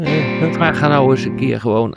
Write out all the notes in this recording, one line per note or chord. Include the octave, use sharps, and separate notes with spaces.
A#2 G3 C4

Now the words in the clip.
Ja, ja, Vraag ga nou eens een keer gewoon